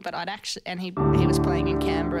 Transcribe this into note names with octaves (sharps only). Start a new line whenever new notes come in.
D2 A2 D4 G4